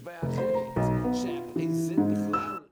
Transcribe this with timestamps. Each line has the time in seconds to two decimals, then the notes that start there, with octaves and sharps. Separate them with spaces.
0.22 F1
0.38 C5
0.54 A#5
0.76 B1
1.04 B3
1.27 F4
1.56 E3
1.98 G#2
2.33 E6